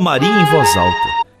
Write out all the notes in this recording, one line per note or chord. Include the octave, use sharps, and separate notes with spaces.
G#4
A#5